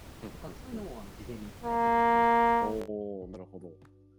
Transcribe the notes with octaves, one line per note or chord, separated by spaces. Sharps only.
A#3